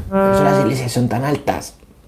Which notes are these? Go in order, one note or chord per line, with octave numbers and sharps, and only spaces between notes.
G3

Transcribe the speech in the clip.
Por eso las iglesias son tan altas.